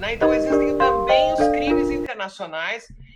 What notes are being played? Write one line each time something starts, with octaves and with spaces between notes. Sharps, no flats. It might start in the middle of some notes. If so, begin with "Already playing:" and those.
D#4 G4 A#4 D#5
D4 G4 A#4 D5
G4 A#4 F5 C6
C5 D#5 G5
D4 A4 D5 F5
D4 F4 A#4